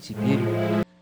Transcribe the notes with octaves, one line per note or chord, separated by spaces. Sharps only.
A2 F3 G#3
E4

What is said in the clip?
теперь,